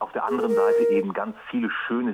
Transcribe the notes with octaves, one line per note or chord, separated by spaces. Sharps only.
G#4
A4
A#4